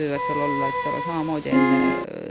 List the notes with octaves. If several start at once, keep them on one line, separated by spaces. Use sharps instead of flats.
B4
C4 F4 G#4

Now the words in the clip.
võivad seal olla, et seal on samamoodi enne,